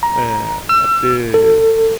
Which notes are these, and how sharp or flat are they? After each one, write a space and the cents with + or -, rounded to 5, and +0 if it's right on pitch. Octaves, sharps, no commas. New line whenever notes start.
A#5 +15
E6 +35
A4 +30